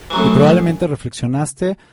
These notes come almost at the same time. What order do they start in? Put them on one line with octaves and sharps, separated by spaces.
E3 F#3 F#2 A2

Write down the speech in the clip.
y probablemente reflexionaste